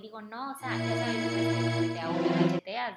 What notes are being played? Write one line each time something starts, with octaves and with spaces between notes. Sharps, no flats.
A#2 E4 G#6 C#7
E3 F#3 C4 E4 F4